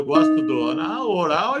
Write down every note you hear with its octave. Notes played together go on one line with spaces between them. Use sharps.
D#4